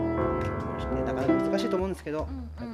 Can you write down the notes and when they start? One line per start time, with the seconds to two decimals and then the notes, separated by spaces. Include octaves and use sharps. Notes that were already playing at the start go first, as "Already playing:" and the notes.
Already playing: E1 E4
0.17 D2
0.54 E1
0.91 C3
1.28 G3 E4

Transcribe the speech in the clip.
やっぱ結婚してなかなか難しいと思うんですけど、うんうん。